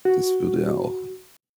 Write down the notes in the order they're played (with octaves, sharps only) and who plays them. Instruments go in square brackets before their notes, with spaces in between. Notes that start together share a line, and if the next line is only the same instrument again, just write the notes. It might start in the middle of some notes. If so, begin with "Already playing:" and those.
[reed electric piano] F#4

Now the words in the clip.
Das würde ja auch